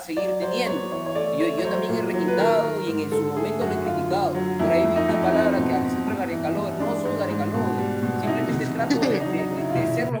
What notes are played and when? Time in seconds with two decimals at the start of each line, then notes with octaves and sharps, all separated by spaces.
0.17 F#3 D5
0.42 F#3 C5
0.66 B3 C#5
0.91 E3 C#5
1.06 C#5
1.15 A3 D5
1.40 A3 C#5
1.58 C#5
1.65 F#3 C5
1.89 A#2
2.14 F#3
2.28 B4
2.38 D#3 A#4
2.63 D#3
2.87 G#2
3.12 D3 A4
3.37 A3 G#4
3.61 F#2 F#4
3.85 D3 F4
4.11 D3
4.35 F#3
4.59 F2 E4
4.84 F2
4.96 D#4
5.09 F2
5.23 E4
5.33 C4 D#4
5.58 B2
5.82 B2
6.06 G2
6.31 E3
6.56 G3
6.80 G#3 D4
7.05 G#2
7.29 G#2
7.54 B2
7.78 G3
8.03 B2
8.23 E4
8.27 C3 D#4
8.52 E2
8.77 E2
9.01 C#3 D4
9.20 D#4
9.26 F#3
9.38 D#4
9.50 C#3
9.57 E4
9.70 F4
9.75 E2 E4